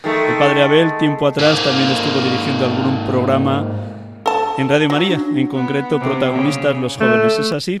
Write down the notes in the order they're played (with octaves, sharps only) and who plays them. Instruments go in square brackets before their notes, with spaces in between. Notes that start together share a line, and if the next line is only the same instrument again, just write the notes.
[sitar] D#3 G#3 A3
[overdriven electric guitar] G#2 A#3
[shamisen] A4 A5
F#3
[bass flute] D4
[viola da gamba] B3
C3
C#3
[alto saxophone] A3